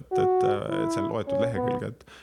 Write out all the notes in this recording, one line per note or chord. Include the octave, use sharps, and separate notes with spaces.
F#4
E4
C#4
B3